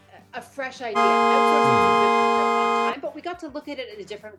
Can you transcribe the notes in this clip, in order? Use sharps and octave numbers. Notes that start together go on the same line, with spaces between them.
A#3 G#4 C6 D#6